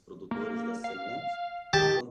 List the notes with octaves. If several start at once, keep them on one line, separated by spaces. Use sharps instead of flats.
A#3
F5
D#3 G4 A5